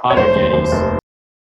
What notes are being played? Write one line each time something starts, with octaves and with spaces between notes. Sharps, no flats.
C#5
F1 C5
D#2
D#2
F1